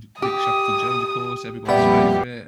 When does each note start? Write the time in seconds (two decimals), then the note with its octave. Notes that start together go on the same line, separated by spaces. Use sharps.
0.22 G4 D#6
1.69 F2 A#2 G3 B3 G4 D5 E5 B5